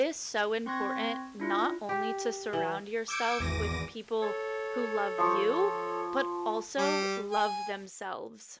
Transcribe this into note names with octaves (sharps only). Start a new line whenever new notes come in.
C4 C6 C#6 F#6 G#6 A#6
D4 E4 F4
G4
E3
D6 E6 G6 G#6 C#7 D7
G#1 E2 D6 A#6 D#7
A4 C#5
F3 C#6
G3
G#5